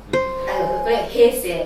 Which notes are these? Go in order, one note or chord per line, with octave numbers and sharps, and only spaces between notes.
C5
G#5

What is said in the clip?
うん。これ平成。